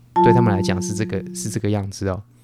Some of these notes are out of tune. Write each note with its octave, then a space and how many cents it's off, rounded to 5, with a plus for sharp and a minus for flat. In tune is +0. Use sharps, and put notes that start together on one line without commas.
F#3 -15 F4 -5 A5 +0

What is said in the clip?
对他们来讲是这个是这个样子哦。